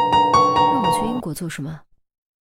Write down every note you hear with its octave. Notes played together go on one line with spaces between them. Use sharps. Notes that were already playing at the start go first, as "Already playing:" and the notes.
Already playing: A#5
A#5
C#6
A#5
A#5